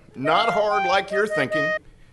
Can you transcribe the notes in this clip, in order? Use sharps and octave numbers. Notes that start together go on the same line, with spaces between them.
D#5
F5
G5
D#5
D#5
D#5